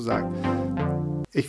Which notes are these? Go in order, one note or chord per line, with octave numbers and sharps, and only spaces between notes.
G1 G2 F3 C4
G1 G2 F3 C4
F2 D3 F3